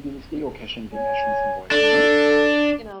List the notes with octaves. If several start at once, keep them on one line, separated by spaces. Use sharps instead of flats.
C#5 G#5
D4 A4